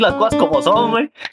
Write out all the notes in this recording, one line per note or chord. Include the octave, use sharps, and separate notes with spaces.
C#4
D4
D4
D#3 G#3